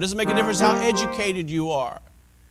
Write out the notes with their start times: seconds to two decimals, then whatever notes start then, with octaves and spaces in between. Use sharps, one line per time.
0.25 D#3 G3 C4
0.58 G3 A#3 D#4 G4 A#4
0.93 A#3 G4 C5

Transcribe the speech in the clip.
Does it make a difference how educated you are?